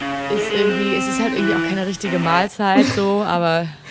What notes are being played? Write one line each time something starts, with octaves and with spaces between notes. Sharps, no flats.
C#3
G#3
A3
G#3
C4
E3
C3
C#3